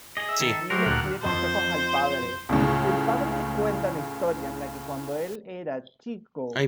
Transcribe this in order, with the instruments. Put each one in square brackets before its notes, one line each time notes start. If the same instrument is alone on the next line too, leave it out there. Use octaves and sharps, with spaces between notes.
[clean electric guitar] G#4 D#5
[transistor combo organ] E5
[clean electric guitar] D#3 A4
[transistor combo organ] F#3 C5 [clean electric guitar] A3 G4 A#4
[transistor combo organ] D2 A#2 F#5
[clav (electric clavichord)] F2 D#5 A5 [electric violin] C5
[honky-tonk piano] C#2 A2 C#3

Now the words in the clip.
Sí, y le pide consejos al padre. Y el padre le cuenta una historia en la que cuando él era chico, ay